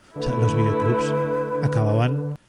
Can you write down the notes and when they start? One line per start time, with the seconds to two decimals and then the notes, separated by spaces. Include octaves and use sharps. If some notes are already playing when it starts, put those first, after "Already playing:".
0.16 D3 A3 E4 B4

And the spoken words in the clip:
o sea, los videoclubs acababan,